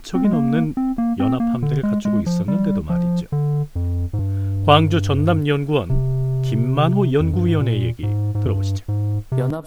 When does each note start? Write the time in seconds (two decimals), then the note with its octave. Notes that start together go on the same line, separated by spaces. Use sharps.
0.15 C4
0.25 G#3
0.33 A#3
0.77 C4
0.98 A#3
1.20 C4
1.40 A#3
1.62 D3
1.83 G#3
2.05 G#3
2.26 F3
2.48 G3
2.90 F3
3.32 D3
3.75 F2
4.13 G#2
4.19 G2
5.89 C3
7.20 F2
7.33 G2
7.48 G#2
7.61 A#2
8.03 G#2
8.35 G#2
8.46 G2
8.88 G#2
9.32 C3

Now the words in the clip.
척이 넘는 연합 함대를 갖추고 있었는데도 말이죠. 광주 전남연구원 김만호 연구위원의 얘기 들어보시죠. 연합